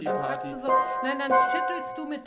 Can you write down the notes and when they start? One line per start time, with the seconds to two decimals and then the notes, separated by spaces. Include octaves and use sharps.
0.06 G#4 C5 D#5 F#5
0.68 C5 D#5 F#5 C6
1.30 C5 F#5 C6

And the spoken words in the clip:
die dann Party. packst du so, nein, dann schüttelst du mit